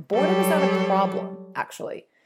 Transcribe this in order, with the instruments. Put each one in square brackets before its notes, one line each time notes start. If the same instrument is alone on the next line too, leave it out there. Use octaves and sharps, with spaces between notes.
[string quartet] F#3 G3 G4 A4 C#5